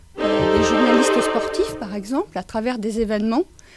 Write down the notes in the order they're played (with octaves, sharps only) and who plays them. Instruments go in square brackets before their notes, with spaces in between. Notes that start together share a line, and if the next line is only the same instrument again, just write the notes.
[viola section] D#4 G4 A4 C5 D5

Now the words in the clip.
des journalistes sportifs, par exemple, à travers des événements,